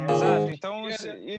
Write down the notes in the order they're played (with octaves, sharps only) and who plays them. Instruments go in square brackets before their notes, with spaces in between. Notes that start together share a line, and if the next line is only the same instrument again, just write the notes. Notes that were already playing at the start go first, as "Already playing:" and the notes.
Already playing: [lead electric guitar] D#3
[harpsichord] A#2 C#3
A#2
G#2